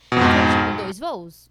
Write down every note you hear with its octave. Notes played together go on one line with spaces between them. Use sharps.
F2 G#2 B2